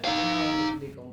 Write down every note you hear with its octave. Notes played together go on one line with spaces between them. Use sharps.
D#4 F5